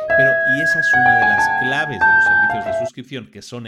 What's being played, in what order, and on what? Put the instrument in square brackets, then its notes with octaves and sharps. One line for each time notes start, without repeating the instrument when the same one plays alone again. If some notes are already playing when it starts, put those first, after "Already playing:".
Already playing: [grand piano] D#5
[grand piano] E5 [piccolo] G#6
[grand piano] F#5
G5
G#5
A5
[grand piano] A5 [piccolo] G6
[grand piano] G#5
F5
E5